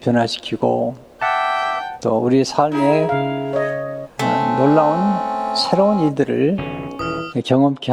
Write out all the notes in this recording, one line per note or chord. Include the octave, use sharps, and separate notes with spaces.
E5 F#5 G5 A5 D6
D#4 E4 G#4
C#3 F5
C#5 D#5
A3 C4 C#4
F1 B1 D3 E3 C#4
D#1 E3 D#6 F6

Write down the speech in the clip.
변화시키고 또 우리의 삶에 아, 놀라운 새로운 일들을 경험케